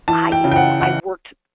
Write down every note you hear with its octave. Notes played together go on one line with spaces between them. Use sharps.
E3 A5
G5
C#3
G5
F#5
E3 F#5